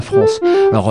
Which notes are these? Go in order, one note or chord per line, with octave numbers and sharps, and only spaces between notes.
G4
A4
F4
G4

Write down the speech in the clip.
France. Alors